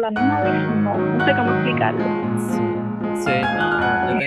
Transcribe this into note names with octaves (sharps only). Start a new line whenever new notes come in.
G#2 F#5 F#6
D#3 F#3
G#2
D#3 F#3
G#2 F#5 F#6
D#3 F#3
A#2
F3 G#3
A#2
F3 G#3
A#2
F3 G#3
A#2 F5 F6
G#5 G#6
F3 G#3
F#6
F6
F2 F#5 F#6
F#3